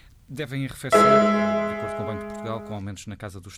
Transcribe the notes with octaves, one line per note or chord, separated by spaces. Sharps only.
G#3 E5